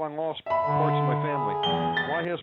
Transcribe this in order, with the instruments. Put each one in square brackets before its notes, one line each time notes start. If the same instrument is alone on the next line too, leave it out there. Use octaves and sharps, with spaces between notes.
[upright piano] E5 B5
[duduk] D3
G#4
[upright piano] E2 G7
A6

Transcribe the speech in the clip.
I lost parts of my family? Why has